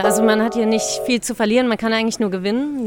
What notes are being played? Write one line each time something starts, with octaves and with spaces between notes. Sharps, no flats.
G4 A4 C#5 D#5 E5 F#5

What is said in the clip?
Also man hat hier nicht viel zu verlieren, man kann eigentlich nur gewinnen.